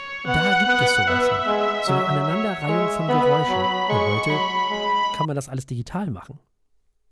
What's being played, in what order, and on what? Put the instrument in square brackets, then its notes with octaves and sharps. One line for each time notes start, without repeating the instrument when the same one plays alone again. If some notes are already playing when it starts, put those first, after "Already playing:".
Already playing: [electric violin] C#5
[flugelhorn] B3 [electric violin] F#5
[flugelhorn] B3
[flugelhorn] B3 [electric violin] E5
[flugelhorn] G#3
F#3
[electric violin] C#5
[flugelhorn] G#3 [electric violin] E5
[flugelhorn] B3 [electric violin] B5
[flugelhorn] F#3
[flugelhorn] G#3 [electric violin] C#6
[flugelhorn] F#3 [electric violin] B5
[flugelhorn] G#3 [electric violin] B5